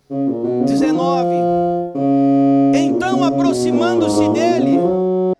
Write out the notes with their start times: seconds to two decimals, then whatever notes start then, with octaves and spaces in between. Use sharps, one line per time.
0.10 C#3
0.28 A#2
0.44 B2
0.61 C#3
0.78 D#3
0.95 F3
1.95 C#3
2.88 A#2
2.96 B2
3.12 C#3
3.29 C#3
3.46 B2
3.71 A#2
3.97 G#2
4.13 G#2
4.30 A#2
4.47 B2
4.59 C#3
4.72 F3
4.85 F#3